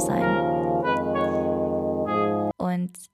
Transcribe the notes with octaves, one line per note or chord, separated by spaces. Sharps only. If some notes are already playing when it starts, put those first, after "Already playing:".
Already playing: D#2 C#3 F3
A#4
F2 D#3 G#3 B4
C#5
G#2 F3 G#3 G#4